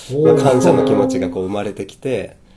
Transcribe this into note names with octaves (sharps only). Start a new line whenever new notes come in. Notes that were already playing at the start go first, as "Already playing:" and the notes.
C4 G#4